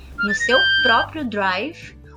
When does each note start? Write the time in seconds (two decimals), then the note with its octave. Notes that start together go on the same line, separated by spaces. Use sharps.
0.19 F6
0.29 A6
0.40 A#6
0.50 G6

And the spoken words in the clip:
no seu próprio Drive